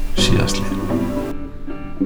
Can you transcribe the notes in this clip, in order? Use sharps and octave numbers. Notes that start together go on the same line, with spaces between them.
G2 F#3 B3
B2 G3 C4 E4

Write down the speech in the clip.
síðastlið.